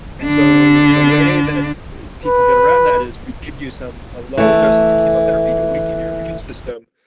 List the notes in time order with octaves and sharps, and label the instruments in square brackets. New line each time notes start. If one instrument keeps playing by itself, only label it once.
[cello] D3 D4
[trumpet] B4
[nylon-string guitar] E3 A3